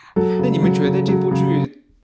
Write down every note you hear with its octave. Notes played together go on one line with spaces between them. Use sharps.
F#3 A4
C#3
F#3
C#3
F#3
C#3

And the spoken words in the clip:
那你们觉得这部剧